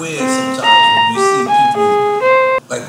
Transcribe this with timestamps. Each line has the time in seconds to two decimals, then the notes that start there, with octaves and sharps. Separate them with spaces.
0.19 C4
0.64 A#5
1.16 G4
1.48 G#5
1.77 G#4
2.23 C5